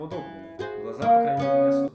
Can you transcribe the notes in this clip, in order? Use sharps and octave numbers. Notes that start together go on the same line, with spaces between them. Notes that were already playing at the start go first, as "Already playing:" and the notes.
E3
F#4 G#4 C5
A#3
C#3 B3 C#4